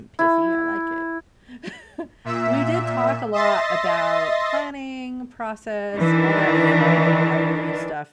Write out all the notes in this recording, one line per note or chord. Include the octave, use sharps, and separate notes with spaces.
E4
A#2 E5
D#5 E5 C6 A6 A#6
D#3 E3 D4